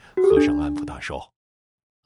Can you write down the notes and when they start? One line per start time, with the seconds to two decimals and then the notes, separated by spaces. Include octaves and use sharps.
0.17 F#4
0.24 G4
0.30 A4
0.37 D4